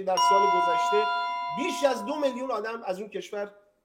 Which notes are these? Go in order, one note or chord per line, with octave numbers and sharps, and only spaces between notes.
F5 B5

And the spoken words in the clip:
در سال گذشته بیش از دو میلیون آدم از اون کشور